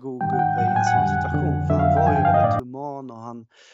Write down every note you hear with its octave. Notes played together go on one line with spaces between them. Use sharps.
G#2 D#3 G3 G5
F#5
G5
A2 F#3 F#5
G5
G#5
F#5
F2 D3 G3
F2 D3 F3
F2 D3 F#3 E5
F5
G5
G2 D3 F3 G#5
G5
F5
D#5
A2 D5